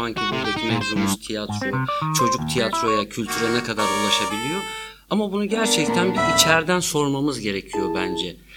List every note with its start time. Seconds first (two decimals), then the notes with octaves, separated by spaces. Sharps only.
0.18 F#4
0.32 C3
0.45 G4
0.57 D#4
0.70 A#2
0.81 C5
0.96 G2
1.49 G#2
1.61 C4
1.73 C3
1.88 D5
2.02 D#3
2.19 C5
2.38 D#2
2.58 G3
2.73 E4
2.88 C#5
3.28 D#3 A#3 F#4
3.79 A#4 C#5 D5
4.30 A4
5.54 B3 D4 A#4
5.87 A#2 A#3 A#5
6.17 D#1 A1 E5 F#5 B5
7.73 E4 G#4 A5